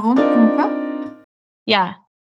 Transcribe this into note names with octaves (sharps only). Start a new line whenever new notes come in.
C4 D4 D#4 F4 A#4 D5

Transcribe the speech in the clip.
rondpompen? Ja,